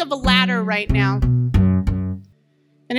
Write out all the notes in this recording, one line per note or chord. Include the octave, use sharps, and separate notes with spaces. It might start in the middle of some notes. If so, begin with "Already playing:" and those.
F#3
C3
B2
F#2
F#2